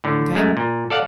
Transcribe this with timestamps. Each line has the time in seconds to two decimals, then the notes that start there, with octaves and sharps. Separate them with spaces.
0.04 A2 D3
0.35 F#2 G#3 A3
0.57 A#2
0.90 A4 D5 F5 F#5